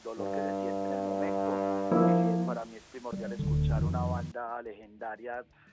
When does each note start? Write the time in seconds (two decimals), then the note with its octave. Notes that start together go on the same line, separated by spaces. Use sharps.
0.18 G2
1.92 F3 A#3 E4
3.12 G3
3.39 D1 D3
3.77 F2 D#3